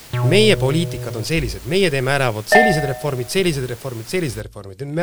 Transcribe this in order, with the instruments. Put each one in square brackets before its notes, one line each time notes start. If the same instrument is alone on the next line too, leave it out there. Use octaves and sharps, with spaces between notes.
[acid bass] B2
[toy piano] D#5 F#5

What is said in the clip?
meie poliitikad on sellised, meie teeme ära vot sellised reformid, sellised reformid, sellised reformid,